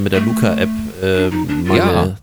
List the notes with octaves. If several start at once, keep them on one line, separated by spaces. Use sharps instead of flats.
A3
D4
D#4
D4
F4